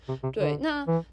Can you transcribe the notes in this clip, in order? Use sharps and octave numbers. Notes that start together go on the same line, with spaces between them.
C3
C3
D3
E3